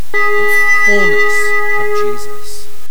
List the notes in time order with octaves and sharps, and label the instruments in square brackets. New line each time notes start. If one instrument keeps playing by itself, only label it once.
[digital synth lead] G#4 [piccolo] B6